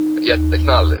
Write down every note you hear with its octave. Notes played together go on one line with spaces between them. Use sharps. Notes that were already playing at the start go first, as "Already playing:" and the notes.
Already playing: D#4
D#2
D#2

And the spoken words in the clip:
jätteknall.